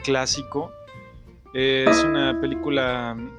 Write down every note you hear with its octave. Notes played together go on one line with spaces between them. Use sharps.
E4 D#5